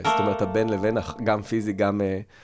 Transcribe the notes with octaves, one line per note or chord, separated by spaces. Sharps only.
A3 A#3 A4 A#4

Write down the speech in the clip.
זאת אומרת, הבין לבין, גם פיזי, גם... אה,